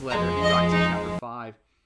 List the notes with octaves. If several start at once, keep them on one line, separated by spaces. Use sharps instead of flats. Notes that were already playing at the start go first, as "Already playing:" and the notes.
F2 F3 G#3 A#5
D#5
D#4